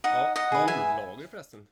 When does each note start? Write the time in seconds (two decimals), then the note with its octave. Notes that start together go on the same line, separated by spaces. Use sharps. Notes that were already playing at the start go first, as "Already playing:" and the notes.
0.04 D#4 D#5 F#5
0.36 D#5 F#5
0.52 G#4 B4
0.68 E5 G#5